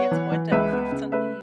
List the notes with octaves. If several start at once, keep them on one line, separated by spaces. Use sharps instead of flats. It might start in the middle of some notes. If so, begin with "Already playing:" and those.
Already playing: B3 C#5 F#5
E3
E3
C#2 B4 E5
B3
C#3
A3 B4 E5